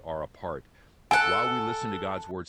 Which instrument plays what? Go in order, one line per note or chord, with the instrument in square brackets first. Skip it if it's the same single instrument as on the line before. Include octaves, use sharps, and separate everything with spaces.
[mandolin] A4 F#5 [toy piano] G#5